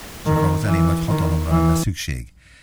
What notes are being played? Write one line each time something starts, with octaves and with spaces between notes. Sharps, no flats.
D#3
E3
D#3
E3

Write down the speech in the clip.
csak ahhoz elég nagy hatalomra lenne szükség.